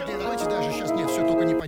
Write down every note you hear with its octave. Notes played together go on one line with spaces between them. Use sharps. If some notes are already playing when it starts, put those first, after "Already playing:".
Already playing: B3 C#4
F4 G#4
A#3
D#4 G#4
A#3
D#4 G#4
E4
G#4 C5 E5
E4
G#4 C5 E5